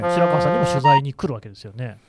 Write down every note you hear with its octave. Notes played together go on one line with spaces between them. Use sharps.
F3
A#5